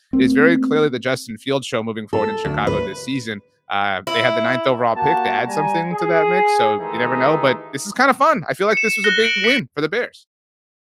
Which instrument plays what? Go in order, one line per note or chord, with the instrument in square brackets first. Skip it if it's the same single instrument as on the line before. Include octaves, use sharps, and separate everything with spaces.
[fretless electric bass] A3 A#3 C4
[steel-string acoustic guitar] A4
D2
B4
[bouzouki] E4
[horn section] A#3 F#4 G4 A5
G3 G#5 A#5
G#4
D#3 E3 G#3 A3 D#4 G4
[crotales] C#7 E7
F#6 A#6 G7
C#7 D7 F#7
B6 C#7 D7 F#7 G7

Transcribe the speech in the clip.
is very clearly the Justin Fields show moving forward in Chicago this season. Uh, they had the ninth overall pick to add something to that mix, so you never know. But this is kind of fun. I feel like this was a big win for the Bears.